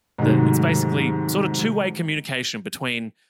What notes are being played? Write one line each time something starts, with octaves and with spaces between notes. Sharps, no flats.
G#2 C3 D#3 F#3 G#3 A3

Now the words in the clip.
That it's basically sort of two-way communication between